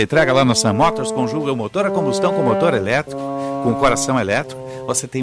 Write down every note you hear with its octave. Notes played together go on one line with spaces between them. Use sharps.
F3
A3
G3
C#3
C3